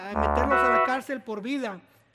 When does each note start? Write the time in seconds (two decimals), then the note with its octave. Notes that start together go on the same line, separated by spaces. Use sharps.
0.14 D2
0.50 F#4 B4 E5